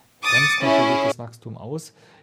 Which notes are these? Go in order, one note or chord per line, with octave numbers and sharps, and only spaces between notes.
D6 D#6 A6 C#7
C#4 E4 G#4